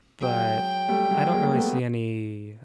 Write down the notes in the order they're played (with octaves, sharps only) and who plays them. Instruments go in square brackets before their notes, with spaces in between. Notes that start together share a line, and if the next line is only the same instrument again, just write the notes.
[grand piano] F#3 G#3 [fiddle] G5
[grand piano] G3 A3
F#3 G#3
G#3 A#3
A3 B3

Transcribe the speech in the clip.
But I don't really see any.